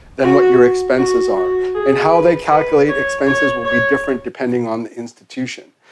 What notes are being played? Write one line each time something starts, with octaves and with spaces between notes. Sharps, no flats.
F#4
F#4
F#4
G#4
B4
B4
C#5
C#5
C#5